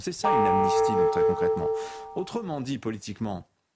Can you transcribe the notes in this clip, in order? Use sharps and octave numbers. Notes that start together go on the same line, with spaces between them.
A4 G5 A#5 D6